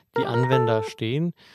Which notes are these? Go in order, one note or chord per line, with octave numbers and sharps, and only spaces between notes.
A#4
G4
A#4
A#5
A4